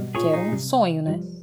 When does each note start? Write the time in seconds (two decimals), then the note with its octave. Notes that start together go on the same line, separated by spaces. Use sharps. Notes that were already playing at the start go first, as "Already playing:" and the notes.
0.15 A#2 G#4 C#5
0.33 D#4 G#4